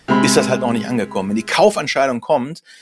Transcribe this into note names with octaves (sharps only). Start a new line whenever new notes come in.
C3 G#3 B5